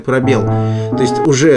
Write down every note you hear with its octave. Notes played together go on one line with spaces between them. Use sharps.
A2 A4
A2
B2 G#4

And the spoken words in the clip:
пробел. То есть уже